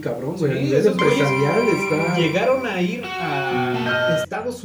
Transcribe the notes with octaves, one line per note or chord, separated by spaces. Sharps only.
G3 C6 D7
F#4
B2
A#3 A5
D#5 F6 G6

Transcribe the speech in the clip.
cabrón, güey. Sí, güeyes empresarial está. Llegaron a ir a Estados